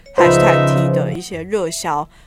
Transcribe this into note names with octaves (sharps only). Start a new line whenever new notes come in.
C#3 F3 D#4 F4 B4 C5 E5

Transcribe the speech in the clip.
Hashtag T 的一些热销